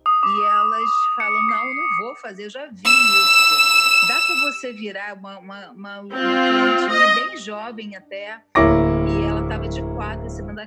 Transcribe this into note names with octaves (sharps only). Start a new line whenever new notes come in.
D#6
D6
C#7
C7
E6 E7
C4 F4
D#5
D1 A#3 E4 C#5 D6 A#6